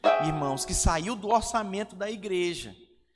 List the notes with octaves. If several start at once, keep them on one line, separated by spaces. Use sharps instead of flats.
F#4 G#4 E5 F5 G5